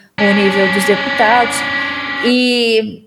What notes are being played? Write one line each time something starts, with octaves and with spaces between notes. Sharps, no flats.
C#4 D4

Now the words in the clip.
o nível dos deputados. E,